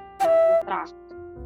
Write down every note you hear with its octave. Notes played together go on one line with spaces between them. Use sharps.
G5
E5